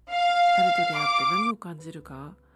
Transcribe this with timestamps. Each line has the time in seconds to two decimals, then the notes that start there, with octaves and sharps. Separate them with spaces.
0.11 F5
0.95 D6